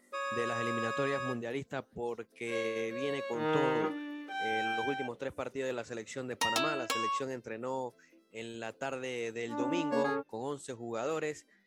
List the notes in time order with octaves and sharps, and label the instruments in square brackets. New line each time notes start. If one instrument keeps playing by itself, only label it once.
[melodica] C#5 D#6
[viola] C#5
C#5
D#3
D4
G5
[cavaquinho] A#5
E4
C#5
[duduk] D4
[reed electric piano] C#4
[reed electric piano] A#3 [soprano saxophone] C#5
[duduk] C#4 [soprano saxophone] G#4 [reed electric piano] A4 C#5